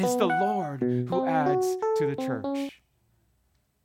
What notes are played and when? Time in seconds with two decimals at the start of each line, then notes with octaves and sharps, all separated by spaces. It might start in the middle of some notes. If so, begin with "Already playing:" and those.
0.03 B3
0.30 F#5
0.82 B2
1.12 C4
1.46 F#4
1.82 A4
2.18 C4
2.44 C#4